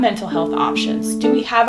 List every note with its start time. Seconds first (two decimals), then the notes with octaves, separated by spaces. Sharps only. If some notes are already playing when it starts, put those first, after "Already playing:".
Already playing: A3
0.32 D4 A4
0.77 A3
1.23 D4 A4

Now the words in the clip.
mental health options? Do we have